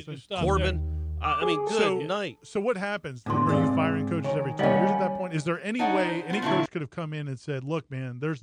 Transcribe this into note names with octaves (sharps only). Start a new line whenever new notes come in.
D#2
D6
G#4
A4
F1 A2 D3 B3 D4 C6 D6
G#2 C3 G#4 D5 F5 E6
D#3 C#5 G#5
G3 A#3 C#4 E4 D#5 F#5 F#7
D4 D#4 C#5 F#5
C5
B3 F4
A#2 D3 F#3 E4